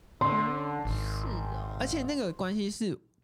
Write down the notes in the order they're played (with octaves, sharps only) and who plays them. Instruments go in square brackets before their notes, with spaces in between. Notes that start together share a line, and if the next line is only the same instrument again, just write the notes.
[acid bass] D3 [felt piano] C6
[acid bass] G#1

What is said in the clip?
哦，是哦，而且那个关系是，